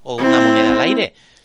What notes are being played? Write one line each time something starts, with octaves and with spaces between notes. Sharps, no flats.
C4 E4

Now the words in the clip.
o una moneda a l'aire.